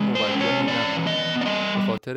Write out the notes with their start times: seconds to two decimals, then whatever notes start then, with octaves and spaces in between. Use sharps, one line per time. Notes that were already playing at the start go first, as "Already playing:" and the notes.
Already playing: E3 G#3
0.15 C5
0.28 C#4
0.41 C#5
0.67 E3 D5
1.06 B3 D#5
1.41 D5
1.46 G3 D#5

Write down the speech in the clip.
موجهی نبود. به خاطر